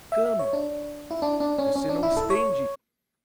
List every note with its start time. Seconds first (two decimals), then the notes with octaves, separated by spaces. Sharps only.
0.12 E5
0.26 E5
0.39 C#5
0.53 D4
1.11 E4
1.22 D4
1.40 D4
1.58 C#4
1.75 C#4
1.89 D4
2.03 E4
2.17 A4
2.30 C#5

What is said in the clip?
cama, você não estende